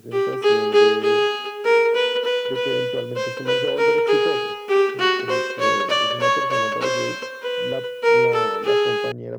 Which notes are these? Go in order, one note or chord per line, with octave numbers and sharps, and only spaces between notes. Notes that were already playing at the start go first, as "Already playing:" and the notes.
G4
G#4
G#4
G#4
A#4
B4
B4
B4
C5
B4
A#4
G#4
G4
F#4
C5
C#5
D5
C#5
C#5
C5
B4
A#4
A4
G#4